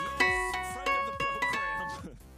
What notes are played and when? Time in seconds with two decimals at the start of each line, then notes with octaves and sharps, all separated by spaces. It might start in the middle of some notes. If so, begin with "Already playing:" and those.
Already playing: C#5
0.20 F#4 B5
0.53 F#4
0.86 C#5
1.20 C#5
1.42 B5
1.53 C#5 A5